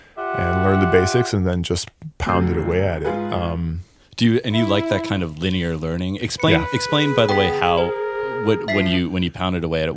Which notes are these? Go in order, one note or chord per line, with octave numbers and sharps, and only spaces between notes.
F4 G4 D5 E5 F#5
D2 C3 F#3 G6 C7
G#2 F4 G#4 B4
E4
B4 C#7
G#4
B3 G5 B6
A#4 C5
F3 E5 B6 C7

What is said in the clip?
and learned the basics, and then just pounded away at it. Um, Do you and you like that kind of linear learning? Explain Yeah. explain by the way how what when you when you pounded away at it.